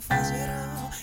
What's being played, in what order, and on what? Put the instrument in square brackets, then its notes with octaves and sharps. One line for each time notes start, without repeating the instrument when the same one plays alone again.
[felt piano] C#2 G5 G6 A6 B6